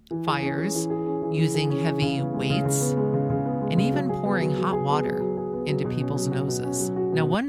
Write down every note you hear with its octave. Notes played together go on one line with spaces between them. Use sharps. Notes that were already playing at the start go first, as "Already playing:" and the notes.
E3
G#4
C#4
E3
E3
G#4
C#4
E3
E3
G#4
C#4
E3
C#3
B3
G#3
C#3
C#3
B3
G#3
C#3
C#3
B3
G#3
C#3
F#3
G#4
B3
F#3
F#3
G#4
B3
F#3
F#3
G#4
B3
F#3
B2
C#4
F#3
F#4
B2
C#4
F#3
F#4
B2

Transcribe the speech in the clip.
fires, using heavy weights, and even pouring hot water into people's noses. Now, one